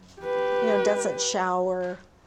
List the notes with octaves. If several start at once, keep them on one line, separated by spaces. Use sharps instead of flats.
G4 B4